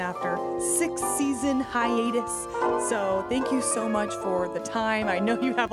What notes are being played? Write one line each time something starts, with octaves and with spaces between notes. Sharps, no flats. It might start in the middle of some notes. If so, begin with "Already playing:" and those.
Already playing: F#3 A#3 D4 E5
D5
F3 G#3 C4 D#5
G3 B3 D4 D5
A#3 D4 F4 C5
A#4
G#3 B3 D4 F4 B4
A#3 D#4 C5
C#5
D5
D#5
C#5
D5
E5
A3 C#4 E4
G#3 C#4 F4 F5
E5
E5
F5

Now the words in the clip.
after six season hiatus. So thank you so much for the time. I know you have